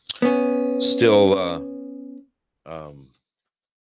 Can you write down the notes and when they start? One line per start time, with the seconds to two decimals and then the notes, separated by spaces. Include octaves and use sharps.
0.22 B3 C#4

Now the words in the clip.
still, uh, um,